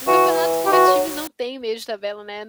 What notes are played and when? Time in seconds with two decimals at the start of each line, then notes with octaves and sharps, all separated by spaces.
0.07 E3 F#4
0.66 G4
0.72 E3 F#4
0.88 F#3